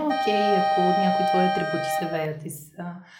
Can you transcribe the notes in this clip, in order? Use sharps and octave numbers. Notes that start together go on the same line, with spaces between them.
D#5 G5